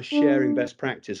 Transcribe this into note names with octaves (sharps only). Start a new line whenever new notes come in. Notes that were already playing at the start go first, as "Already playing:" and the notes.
D4